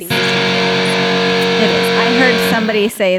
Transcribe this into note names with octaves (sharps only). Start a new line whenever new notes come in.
F#3 A#3